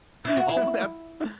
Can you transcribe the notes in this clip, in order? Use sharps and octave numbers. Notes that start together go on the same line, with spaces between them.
E4
F#4
E4